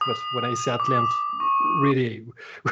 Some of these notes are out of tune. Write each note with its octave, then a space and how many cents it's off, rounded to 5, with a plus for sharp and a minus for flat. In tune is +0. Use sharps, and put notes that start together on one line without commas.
D#6 -30
D6 -10
C#6 -20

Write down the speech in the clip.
But when I say at length, really,